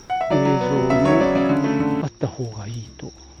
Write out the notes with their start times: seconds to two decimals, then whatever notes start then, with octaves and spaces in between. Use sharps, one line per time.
0.10 F#5
0.21 E5
0.30 F#3 D5
0.45 F#3
0.61 B3
0.76 F#3
0.90 C#3 E5
1.05 F#3 C#5
1.20 C#3 D5
1.35 C#3 D5
1.49 D3
1.64 A3
1.80 D3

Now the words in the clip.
映像もあった方がいいと